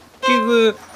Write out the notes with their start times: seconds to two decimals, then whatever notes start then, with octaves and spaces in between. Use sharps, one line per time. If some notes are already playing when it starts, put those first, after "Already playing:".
0.23 C5